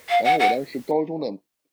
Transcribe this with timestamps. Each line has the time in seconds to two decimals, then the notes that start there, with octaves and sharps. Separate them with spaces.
0.09 F5
0.24 F#5
0.39 F#5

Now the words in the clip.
然后我当时高中的